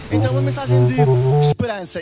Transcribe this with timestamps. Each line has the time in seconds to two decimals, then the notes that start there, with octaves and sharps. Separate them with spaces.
0.12 G#2
0.20 A2
0.29 B2
0.63 B2
0.97 D3
1.06 C3
1.14 B2
1.22 C3
1.31 D3